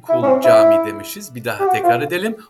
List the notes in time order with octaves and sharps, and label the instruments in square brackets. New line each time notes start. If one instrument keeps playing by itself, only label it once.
[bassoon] E4
C#4
C4
E4
G4
F#4
F4